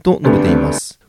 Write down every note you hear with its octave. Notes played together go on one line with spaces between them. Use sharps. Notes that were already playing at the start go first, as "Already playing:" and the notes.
D2 D3 G3 A3 B3 C4 D4
A3 C4